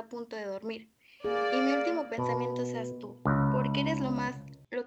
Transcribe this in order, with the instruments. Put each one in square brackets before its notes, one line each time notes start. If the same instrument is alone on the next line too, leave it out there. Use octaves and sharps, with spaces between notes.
[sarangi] A#3 [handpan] G#4 [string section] D5
[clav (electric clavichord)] B2
C#2